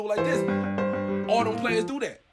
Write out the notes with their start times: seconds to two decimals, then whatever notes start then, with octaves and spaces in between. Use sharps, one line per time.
0.17 E3 C5
0.33 G3
0.48 G2
0.63 G2
0.78 G2 C5
0.93 G2
1.08 G3
1.24 G3
1.39 A2
1.53 A#3
1.68 F3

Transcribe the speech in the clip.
it like this. All them players do that.